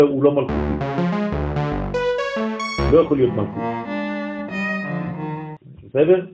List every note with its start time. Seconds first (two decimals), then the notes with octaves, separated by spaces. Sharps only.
0.49 D2
0.81 C#3
0.98 F3
1.12 G#3
1.32 D2
1.56 D3
1.71 G1
1.94 B4
2.18 C#5
2.36 A3
2.59 C#6
2.78 C#2
3.21 G#2 E3
3.56 A#2 A#3
3.88 G#3 D4
4.50 G3 D#5
4.84 D3 F3
5.17 D#3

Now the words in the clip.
הוא לא מלכותי. לא יכול להיות מלכות. בסדר?